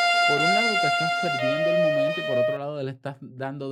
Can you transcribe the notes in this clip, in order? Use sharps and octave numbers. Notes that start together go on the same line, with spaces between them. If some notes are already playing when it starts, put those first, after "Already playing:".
Already playing: F5
F5
D#5
D#5